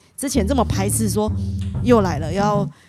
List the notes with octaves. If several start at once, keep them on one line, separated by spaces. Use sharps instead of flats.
D#2 A#3
D2 A2 C#4 D4
F2 G#2 G3
F1 B1 G2 B2
D#3 G#3 A3
D3 F3 B3